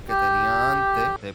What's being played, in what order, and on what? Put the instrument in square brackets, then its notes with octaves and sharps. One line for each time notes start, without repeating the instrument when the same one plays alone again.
[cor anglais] G4